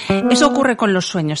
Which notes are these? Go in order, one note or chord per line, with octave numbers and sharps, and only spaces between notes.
G3
A#3 B3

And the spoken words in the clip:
Eso ocurre con los sueños.